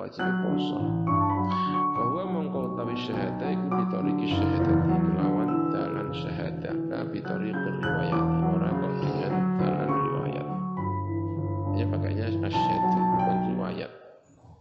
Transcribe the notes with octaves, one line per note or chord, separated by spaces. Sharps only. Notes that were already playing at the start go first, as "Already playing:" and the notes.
F#3 F#6
D3
A1
G2 C#6
A5
B5
F#3
C#6
D3
C#6
B1 C#6
F#3
B1
B2
B1
F#3
F#3 D6
D3
F#1
E2
F#3
D3
E3 E6
C#3
E1
D2
E3
C#3
F#3 F#6
C#3 G6
E1 F#6
E2 D6
F#3
C#3
D2
F#3
D2
C#3 C#6
D2
F#3
G1 B5
E3
G1
G2
G1
E3
B1 A5
A5
F#3
A5
B1
G5